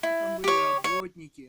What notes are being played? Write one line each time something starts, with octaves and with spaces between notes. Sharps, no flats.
E4
G4 C#5
C#5